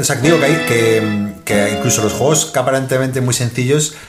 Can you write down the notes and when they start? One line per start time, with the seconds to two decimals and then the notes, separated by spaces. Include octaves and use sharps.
0.23 E3 B3 D#4 E5 A6
1.50 G#3 C#4 F5